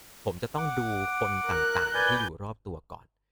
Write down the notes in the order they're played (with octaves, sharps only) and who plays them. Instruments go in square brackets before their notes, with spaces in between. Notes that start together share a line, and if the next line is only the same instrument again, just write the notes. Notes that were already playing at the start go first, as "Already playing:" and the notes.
[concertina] F#5 D6
[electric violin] A#4 F#6
[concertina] B4 D5 G#5 [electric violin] G6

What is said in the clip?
ผมจะต้องดูคนต่างๆ ที่อยู่รอบตัวก่อน